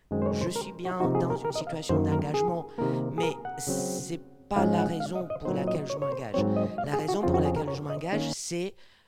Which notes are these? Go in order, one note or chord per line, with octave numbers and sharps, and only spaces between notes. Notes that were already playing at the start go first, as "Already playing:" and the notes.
F#2 D#3 G#3 C4
C5
C#5
C5
A#4
F#4
C3 F3 A#3 D#4 F#4
G#4
A#4
A#4
D#5
F5
F#2 D#3 A#3 C5
A#4
G#4
C3 D#3 A#3 A#4
G#4
A#4
F#5
C#3 F#3 C4
G#2 F3 G#3 C#4 F5
F#5
F5
D#5
D#5
A#2 F#3 C4 D#4 C5
D#5
C#5
C#5
C5
G#2 F#3 C4 C#5
D#5
F5
G#4
F#4
F2 C#3 F3 C4 F4
F#4
G#4
A#4
C#5
D#5
D#3 A#3 C#4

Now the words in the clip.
je suis bien dans une situation d'engagement, mais c'est pas la raison pour laquelle je m'engage. La raison pour laquelle je m'engage, c'est